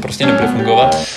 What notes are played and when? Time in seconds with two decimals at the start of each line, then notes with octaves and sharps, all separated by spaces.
0.22 F#3 C#4 D4
0.42 B3
0.59 G3
0.82 D#2